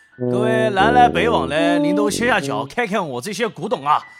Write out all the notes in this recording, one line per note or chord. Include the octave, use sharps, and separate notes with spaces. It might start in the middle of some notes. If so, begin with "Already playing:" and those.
B2
D2
E2
D4
F#1
C#3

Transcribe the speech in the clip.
各位南来北往的，您都歇下脚，看看我这些古董啊，